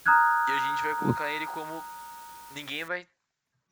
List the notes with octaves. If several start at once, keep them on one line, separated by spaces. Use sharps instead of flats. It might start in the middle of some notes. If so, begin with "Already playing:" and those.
A#5 D#6 F6 F#6 G#6